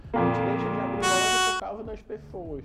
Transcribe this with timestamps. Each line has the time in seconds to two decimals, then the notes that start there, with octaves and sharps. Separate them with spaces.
0.14 F2 A#2 A#3
1.03 F#4